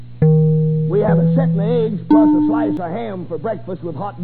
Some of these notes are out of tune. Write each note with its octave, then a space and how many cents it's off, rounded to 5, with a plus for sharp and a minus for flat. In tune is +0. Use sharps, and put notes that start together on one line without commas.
D#3 +10
E3 +5
D4 +45